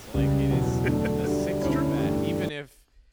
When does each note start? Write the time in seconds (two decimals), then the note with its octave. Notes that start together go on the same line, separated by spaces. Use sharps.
0.14 C#2 C#3 G3
0.51 E2 B2 F#3
0.88 D3 F#3 A3
1.24 D2 D3 G3 D4 F#4
1.61 D2 D3 A3 C#4 E4
1.98 G2 E3 A3 D4 G4